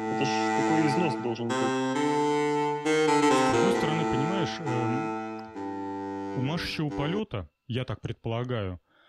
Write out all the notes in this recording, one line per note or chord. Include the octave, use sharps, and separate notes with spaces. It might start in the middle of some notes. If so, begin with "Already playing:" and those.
Already playing: A2
C3
D3
D#3
D3
D3
C3
A#2
A2
A2
G2
G2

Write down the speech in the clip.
Это ж какой износ должен быть? С другой стороны, понимаешь, эм, у машущего полета, я так предполагаю,